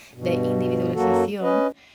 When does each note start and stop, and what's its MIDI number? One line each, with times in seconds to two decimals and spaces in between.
0.14 0.91 43
0.14 0.91 47
0.94 1.24 42
0.94 1.24 54
0.94 1.24 58
0.94 1.24 66
0.94 1.24 69
1.42 1.67 61
1.42 1.67 71
1.42 1.67 75